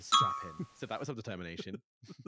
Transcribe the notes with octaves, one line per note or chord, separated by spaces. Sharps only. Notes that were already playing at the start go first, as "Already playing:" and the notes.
C#6 D#6 E6